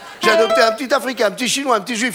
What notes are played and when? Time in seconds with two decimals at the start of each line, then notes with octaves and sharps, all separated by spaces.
0.23 F4
0.32 E4
0.41 G4
0.50 E5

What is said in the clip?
j'ai adopté un petit Africain, un petit Chinois, un petit Juif.